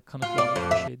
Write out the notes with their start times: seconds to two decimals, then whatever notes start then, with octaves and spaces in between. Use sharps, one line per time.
0.22 F4
0.38 D5
0.56 F2
0.71 E5